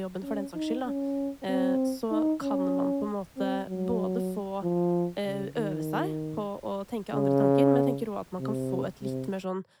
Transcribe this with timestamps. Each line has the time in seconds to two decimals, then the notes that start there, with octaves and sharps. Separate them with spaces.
0.23 C#4
0.55 D#4
0.86 C#4
1.49 C4
2.11 D#4
2.42 C#4
3.37 C4
3.69 F#3
4.63 F3
5.26 C#3
5.56 D#3
7.14 C#3
8.39 C3
9.02 C3